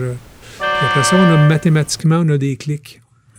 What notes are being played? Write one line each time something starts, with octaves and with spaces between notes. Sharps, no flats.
F#3 C5 D5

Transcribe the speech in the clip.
euh. Puis après ça, on a mathématiquement, on a des clics.